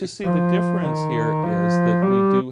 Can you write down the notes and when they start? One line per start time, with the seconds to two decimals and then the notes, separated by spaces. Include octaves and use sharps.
0.25 F3
0.83 D#3
1.44 F3
2.03 G3